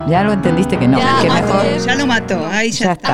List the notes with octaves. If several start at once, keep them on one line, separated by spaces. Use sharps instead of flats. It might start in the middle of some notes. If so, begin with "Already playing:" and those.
Already playing: D#2 E4
C#3 C#4
D#2 B3
B1 G#3
A#3
B2
A#3
G#3
B1
G#3
F#3 A#3
F#2